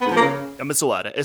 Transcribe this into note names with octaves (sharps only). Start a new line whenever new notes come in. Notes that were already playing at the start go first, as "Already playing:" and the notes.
B3
G#2
F3
A#3
C#3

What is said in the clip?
Ja, men så är det.